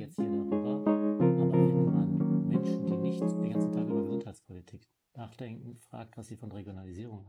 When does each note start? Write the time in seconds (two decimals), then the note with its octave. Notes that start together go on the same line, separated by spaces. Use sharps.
0.18 G#3 C#4 F4
0.52 G#3 D#4 G#4 C#5
0.86 G#3 D#4 G#4 C#5
1.20 C#3 F3 C4 F4 A#4
1.53 C#3 F3 C4 F4 A#4
1.87 D#3 F#3 A#3 C#4
2.20 D#3 F#3 A#3 C#4
2.54 F3 G#3 C#4 F#4 C5
2.87 F3 G#3 C#4 F#4 C5
3.21 F3 G#3 D#4 G#4 C#5
3.55 F3 G#3 D#4 G#4 C#5
3.88 G#3 C#4 F4 A#4